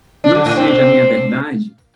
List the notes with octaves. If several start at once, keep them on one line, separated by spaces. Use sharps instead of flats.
D4
D3
A2
C4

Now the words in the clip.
não seja a minha verdade,